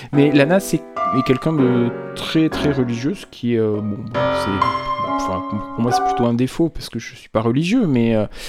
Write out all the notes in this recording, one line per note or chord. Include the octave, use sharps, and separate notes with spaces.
B3 E4 G4
E5 F5 D6
C#3 F#3 G3 A#3 C#4
D#1 C2 C3 C#4 F#4 G#6
D#5
F1 D5
C6
C#4 E5
G4 F#5